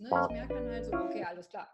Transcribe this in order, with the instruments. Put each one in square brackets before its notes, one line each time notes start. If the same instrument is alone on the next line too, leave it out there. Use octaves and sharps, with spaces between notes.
[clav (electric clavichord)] F2 C#4
[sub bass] A1 [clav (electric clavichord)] D#5
[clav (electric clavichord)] D4 B4
C#4 E4 F4